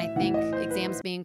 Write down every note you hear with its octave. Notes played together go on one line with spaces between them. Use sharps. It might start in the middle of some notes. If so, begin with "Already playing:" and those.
Already playing: A2 E3 E5
A2 E3 F#5
D#5
C5
B4